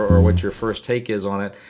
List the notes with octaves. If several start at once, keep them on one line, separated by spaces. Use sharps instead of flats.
F2